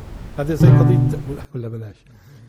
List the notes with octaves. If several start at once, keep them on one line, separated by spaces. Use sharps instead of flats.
B2 D3 D#3